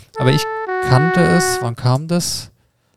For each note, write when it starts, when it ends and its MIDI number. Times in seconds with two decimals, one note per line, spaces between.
0.16 0.65 69
0.67 1.71 66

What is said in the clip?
Aber ich kannte es, wann kam das?